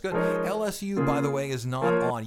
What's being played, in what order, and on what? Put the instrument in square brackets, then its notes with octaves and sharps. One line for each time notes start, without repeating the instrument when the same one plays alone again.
[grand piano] F3 G#3 D#4 A#4 C#5
C#3 A#3 F4 G#4
F3 A#3 F4 A#4 C#5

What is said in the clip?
good. LSU, by the way, is not on.